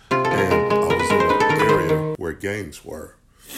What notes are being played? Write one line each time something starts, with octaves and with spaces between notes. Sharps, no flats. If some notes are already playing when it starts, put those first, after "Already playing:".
C3 F4
A4
F3
A#4
G#3 A#4
G#3
B3 A#4
B4
G#3 A#4
C5
D#4 B4
A4
D#3 A#4
B4
D#3 C5
D#3